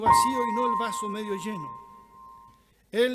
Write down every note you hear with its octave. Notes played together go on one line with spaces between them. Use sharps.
A#5 C6